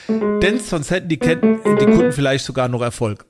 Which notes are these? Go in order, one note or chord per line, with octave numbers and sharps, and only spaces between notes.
A3
G#3
B3
A3
G#3
G#3
A3
B3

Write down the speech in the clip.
Denn sonst hätten die, die Kunden vielleicht sogar noch Erfolg.